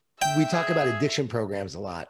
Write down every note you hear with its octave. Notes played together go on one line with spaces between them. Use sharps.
E5 G5
G#4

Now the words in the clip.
We talk about addiction programs a lot.